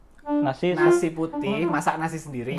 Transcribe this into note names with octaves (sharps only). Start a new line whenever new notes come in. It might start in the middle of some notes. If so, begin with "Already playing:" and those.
D4
F4
D4
G3
A3
F4
D4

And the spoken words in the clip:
Nasi Nasi putih, masak nasi sendiri.